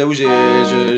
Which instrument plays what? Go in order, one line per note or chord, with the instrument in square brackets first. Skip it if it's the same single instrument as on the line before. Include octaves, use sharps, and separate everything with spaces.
[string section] G3 D#4 A#4 [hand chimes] F#5 A#5 D#6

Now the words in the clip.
avoue, je, je,